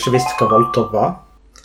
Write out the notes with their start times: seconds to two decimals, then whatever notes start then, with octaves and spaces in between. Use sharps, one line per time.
0.03 C6
0.14 F#5
0.26 A5
0.38 C#6
0.50 D6